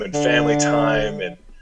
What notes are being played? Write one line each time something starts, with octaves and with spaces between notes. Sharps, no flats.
D3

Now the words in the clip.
and family time and